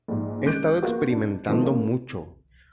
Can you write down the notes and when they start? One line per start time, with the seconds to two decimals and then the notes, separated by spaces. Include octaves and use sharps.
0.08 A#1 G#2
0.45 G#3 C#4 D6 F#6 G6 D7
0.82 A#3 B3 F4 F#4 G#4
1.09 B2 C#4 D4
1.48 C3 D#3 F3 G#3 A3 B3
1.63 A#3 C#4